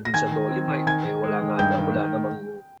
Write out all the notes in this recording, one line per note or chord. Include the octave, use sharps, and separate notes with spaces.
A#6
D#3 G#5 G#6
D#3
C4
D#3
D#3 G#5 G#6
D#3
G#3
D#3
G2 G5 G6
D#3
D#3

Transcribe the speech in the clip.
din sa Dolomite, eh, wala nga daw, wala namang